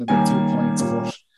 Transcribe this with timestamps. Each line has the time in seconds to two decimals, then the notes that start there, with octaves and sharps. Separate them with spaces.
0.08 D#3 G3 A#3 C#4 G#5
0.78 A#2 G3 A#3 C#4